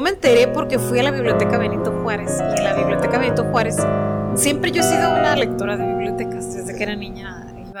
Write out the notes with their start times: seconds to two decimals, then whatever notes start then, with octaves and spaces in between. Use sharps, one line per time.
0.24 B2 G#3 B3 C#5 D#5
0.75 B2 G#3 B3
1.25 G#2 F3 G#3 C4 D5 E5
1.76 G#2 F3 G#3 C4
2.26 F2 D3 F3 C#5 D#5
2.39 E5 F#5
2.51 D#5 F5
2.64 D5 E5
2.77 F2 D3 F3 C5 D5
2.89 B4 C#5
3.02 A#4 C5
3.15 B4 C#5
3.27 G#2 D#3 F#3 C#5 D#5
3.77 G#2 D#3 F#3 D5 E5
4.29 B2 G3 B3
4.78 B2 G3 B3 E5 F#5
4.91 F5 G5
5.04 E5 F#5
5.16 D#5 F5
5.29 B2 F#3 A#3
5.79 B2 F#3 A#3 F5 G5